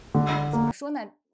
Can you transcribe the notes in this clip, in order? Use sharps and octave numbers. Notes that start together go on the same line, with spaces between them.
D3
A#3